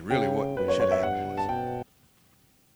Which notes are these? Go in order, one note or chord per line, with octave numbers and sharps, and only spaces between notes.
C#3 G5
F#2 B4
C#5
C#5
E5
G2 F#5
A5
B2 G5